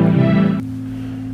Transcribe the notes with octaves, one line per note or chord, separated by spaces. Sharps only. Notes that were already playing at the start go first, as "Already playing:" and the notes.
Already playing: A2 E3 G3
E5